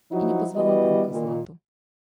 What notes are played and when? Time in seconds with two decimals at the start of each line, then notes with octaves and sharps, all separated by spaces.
0.12 F3 F#3 D#4 E4 F#4
0.55 E3 G3 B3 F#4 D#5
1.11 A#2 D#3